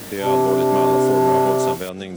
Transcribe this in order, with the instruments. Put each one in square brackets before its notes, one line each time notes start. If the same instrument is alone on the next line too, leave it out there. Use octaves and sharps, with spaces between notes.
[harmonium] C3 D4